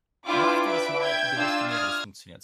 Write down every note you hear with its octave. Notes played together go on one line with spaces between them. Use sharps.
D4 E4 F4 B4 G5 D6
B4 E5 D7
E5 G5 G6 G#6
D4 F4 F5 E6
D#6 F6 G#6